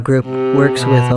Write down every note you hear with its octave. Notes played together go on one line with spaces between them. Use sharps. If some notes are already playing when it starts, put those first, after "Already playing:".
C3
B2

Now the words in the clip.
group works with a